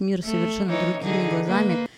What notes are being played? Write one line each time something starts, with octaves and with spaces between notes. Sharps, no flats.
A3
E3 D#4 C#5
D3 D#4 G#4
A#3 B4